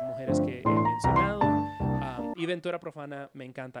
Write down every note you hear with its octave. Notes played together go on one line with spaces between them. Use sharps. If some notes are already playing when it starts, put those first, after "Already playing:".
Already playing: E5
G2 D3 F3 A3 C4
A2 E3 A3 D4 C6
C6
A#5
C2 C3 E3 G3 A#5
C6
G2 D3 A3 D4 A5
C2 C3 G3 A#3 D4
A#3 D4